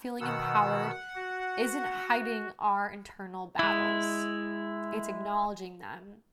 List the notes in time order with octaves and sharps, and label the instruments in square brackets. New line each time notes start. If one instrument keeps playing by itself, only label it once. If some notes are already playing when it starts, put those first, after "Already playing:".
[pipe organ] B2 D#3 E6 [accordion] F#5
[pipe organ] F#4
[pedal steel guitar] G#3 E4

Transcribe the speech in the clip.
feeling empowered isn't hiding our internal battles, it's acknowledging them